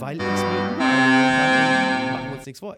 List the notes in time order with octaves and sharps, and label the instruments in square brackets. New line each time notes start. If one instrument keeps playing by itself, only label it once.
[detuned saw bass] G2 [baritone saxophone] B2
[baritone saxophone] C3 [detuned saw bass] C4
[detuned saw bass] D#1